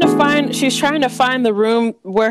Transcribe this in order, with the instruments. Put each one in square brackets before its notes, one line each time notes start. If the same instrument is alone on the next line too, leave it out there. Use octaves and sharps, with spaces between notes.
[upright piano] E3 A3 B3 [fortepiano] D4 F#4 G#4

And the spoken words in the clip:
to find she was trying to find the room where